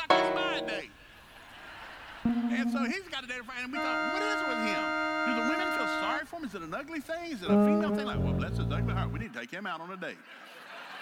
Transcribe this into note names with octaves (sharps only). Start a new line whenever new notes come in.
D#3 F#3 E4 F#4
A#3 B3
D#4 F5 F6
G#3
F1
A#1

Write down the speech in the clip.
I couldn't buy a date. And so he's got a date, Friday and we thought, what is it with him? Do the women feel sorry for him? Is it an ugly thing? Is it a female thing? Like, well, bless his ugly heart. We need to take him out on a date.